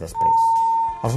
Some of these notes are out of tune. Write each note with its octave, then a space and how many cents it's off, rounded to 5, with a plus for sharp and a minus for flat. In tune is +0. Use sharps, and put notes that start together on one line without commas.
A#5 -45